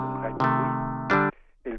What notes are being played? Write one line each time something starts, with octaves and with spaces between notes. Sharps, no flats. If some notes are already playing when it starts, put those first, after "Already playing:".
Already playing: C3 G3 D4
C3 D#3 A3
D3 G3 D4